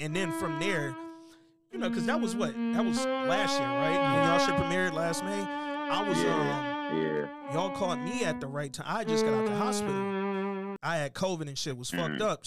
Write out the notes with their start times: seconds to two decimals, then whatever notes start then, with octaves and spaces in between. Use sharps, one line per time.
0.12 E4
1.74 A#3
2.56 A#3
2.96 C4
3.37 C#4
4.99 D4
7.43 C#4
7.84 B3
9.06 A3
9.47 G#3
9.87 G3